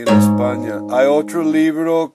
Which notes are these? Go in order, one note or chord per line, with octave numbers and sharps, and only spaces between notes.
G#2 C#5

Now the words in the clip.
en España. Hay otro libro